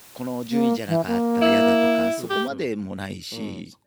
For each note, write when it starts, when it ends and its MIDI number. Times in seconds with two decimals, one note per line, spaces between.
0.49 0.74 58
0.88 1.01 52
1.07 2.07 58
1.42 2.16 64
2.30 2.43 67